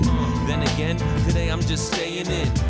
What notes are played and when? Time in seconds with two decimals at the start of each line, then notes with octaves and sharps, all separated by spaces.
0.01 A1 A#3 B3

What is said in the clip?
Uh. Then again, today I'm just staying in,